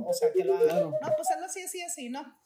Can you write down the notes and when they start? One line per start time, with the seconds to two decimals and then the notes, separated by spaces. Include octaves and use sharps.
0.08 C5
0.21 A#4
0.34 F#4
0.47 G4
0.60 A#4
0.76 D5
0.92 D#5
1.10 D#5
1.26 F#5